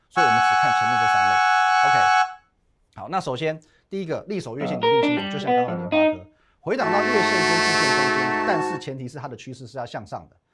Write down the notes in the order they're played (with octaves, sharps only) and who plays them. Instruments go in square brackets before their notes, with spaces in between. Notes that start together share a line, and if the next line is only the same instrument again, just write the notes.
[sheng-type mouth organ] F#5 G#5 C#6 E6
[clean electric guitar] B1
A#4
D4
G3
B3
F2
D#4
[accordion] G#2 F#4 A5 [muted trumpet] A3